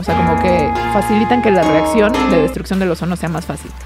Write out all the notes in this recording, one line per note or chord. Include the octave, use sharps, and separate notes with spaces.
F2 E3 A#3 G#4
A#2 F4
F#2 D#4 C#6
G#2 C4 D4 G#4 A4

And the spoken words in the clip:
O sea, como que facilitan que la reacción de destrucción del ozono sea más fácil.